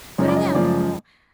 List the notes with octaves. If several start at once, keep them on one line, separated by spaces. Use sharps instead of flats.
F#2 C#3 F3 G#3 C#5
D5
D#5
C#5
F#2 C#3 F3 G#3 D5